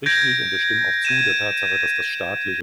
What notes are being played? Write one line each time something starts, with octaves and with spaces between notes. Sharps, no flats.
G6 G#6 A#6 D7
G#6 D#7 E7